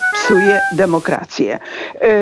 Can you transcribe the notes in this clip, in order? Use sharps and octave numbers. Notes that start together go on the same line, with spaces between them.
F#5
G#4
B4
G#5
G5